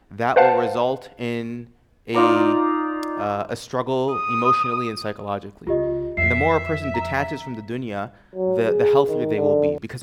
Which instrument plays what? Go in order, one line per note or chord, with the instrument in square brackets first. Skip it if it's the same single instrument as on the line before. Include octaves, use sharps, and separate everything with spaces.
[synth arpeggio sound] B4 C5 F5 F#5 A5
[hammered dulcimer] D#4 F4 D5 A#5
[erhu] D#6
[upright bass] C#2 [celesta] F4 G4 D#5
[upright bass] F2 [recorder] E5 [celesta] C7
[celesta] A#5
[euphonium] F#3
G#4
D#3
D3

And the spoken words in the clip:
that will result in a, uh, a struggle emotionally and psychologically. And the more a person detaches from the dunya, the, the healthier they will be. Because